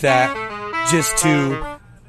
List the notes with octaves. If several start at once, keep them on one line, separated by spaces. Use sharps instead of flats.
C#4
A3
G#3
E4
A3
F3
D#3
D4